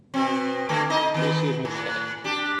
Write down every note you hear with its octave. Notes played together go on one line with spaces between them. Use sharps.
B2 C4
D3 A3 A#3
D#4 D#5
D#3 B3
A2
D4 G4